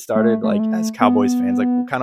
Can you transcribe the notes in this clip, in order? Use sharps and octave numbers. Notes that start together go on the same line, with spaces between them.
A3
A3
G#3
A3
B3